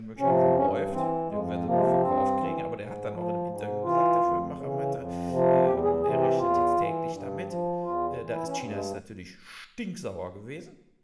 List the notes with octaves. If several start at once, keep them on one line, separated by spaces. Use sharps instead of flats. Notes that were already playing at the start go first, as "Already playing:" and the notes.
C3 F3 C#4
G2 C#4
E3 C4
F2 G#3
C3 F3 A#3
G#3
A#3
G2 C4
E3
G#2
F3
G#2
E3 F4
F2
C#3 E3
F2
C3 F3
E2 G4
G#4
C3 E3 G#4
G4
E2 F4
E3
G2
F3
E2 F4
E3
E4
C#4
G2 C4
G#3